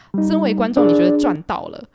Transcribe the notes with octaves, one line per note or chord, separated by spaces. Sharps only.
G3 D#4
D4 G#4 D5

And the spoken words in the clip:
身为观众你觉得赚到了。